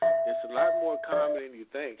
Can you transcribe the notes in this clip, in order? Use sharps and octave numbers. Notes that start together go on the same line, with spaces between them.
E5
E5
D5